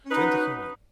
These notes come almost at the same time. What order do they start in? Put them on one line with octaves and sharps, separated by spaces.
C#4 B4 D#4 F#4